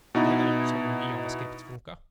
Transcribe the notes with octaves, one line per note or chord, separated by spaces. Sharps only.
B2 B3 D#4 E4